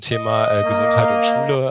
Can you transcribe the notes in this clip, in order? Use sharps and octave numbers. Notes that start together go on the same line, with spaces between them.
D#5
A#3